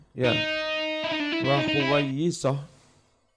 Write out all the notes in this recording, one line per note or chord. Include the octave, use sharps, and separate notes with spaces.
D#4
E4
D#4
D4
E4
E4
D#4
D#4
E4
D#4